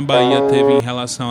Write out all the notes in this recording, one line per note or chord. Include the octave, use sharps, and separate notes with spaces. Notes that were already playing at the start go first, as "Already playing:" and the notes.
B2
C#3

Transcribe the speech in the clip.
Bahia teve em relação